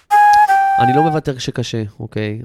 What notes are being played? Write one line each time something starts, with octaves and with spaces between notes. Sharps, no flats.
G#5
G5